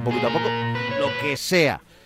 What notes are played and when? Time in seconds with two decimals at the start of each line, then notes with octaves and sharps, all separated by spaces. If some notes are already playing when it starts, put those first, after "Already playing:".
Already playing: A#2
0.11 G#4
0.26 A#4
0.75 B4
0.91 C#5
1.07 B4